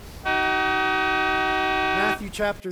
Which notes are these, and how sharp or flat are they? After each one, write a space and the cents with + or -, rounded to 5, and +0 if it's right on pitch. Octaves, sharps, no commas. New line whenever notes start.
D#4 +15 F#4 +45